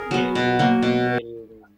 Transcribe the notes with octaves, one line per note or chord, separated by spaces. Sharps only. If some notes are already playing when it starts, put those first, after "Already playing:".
Already playing: G#4 A#4
F#3 B3
B2
F#3 A#3
B2